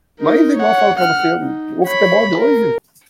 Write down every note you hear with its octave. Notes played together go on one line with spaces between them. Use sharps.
D#4 A#4
C#5 F#5
F#5 F6
D#4
C#5 B5
A#4